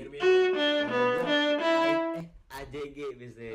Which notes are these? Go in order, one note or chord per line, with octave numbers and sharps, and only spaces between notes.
F#4
D4
B3
D4
E4